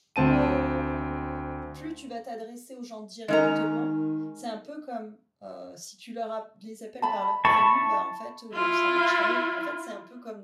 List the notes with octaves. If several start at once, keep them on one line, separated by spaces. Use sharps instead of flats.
D2 C4 A5 D#7
D#3 G#3 C#4 A#4 D#5 A#5
A5 B5
E4 A5 B5 C#6
E4 F4